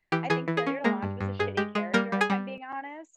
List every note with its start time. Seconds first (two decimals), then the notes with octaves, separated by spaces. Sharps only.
0.12 E3 G4
0.30 E3 G#4
0.48 E3
0.57 G#4
0.67 C#4
0.84 G#3 A#3 A#4
1.03 G2
1.21 G2
1.39 G2 G#4
1.57 G#3 G4
1.75 G#3 G#4
1.94 G3 A#3 A#4
2.12 G3
2.21 G#4 G#5
2.30 G3